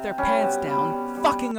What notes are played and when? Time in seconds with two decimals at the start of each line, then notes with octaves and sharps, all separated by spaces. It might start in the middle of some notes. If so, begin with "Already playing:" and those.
Already playing: C3
0.18 G3 C#4
0.42 B2
0.67 G3
0.92 G3
1.16 G3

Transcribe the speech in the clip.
their pants down fucking